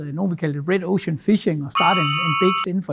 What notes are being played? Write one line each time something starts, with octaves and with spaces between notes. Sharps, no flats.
C#6 D#6 E6 C#7 F#7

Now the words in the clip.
Øh, Nogle vil kalde det Red Ocean Fishing og starte en, en bigs inden for